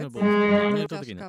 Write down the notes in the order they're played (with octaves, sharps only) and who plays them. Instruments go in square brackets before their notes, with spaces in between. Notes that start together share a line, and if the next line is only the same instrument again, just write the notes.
[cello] G#3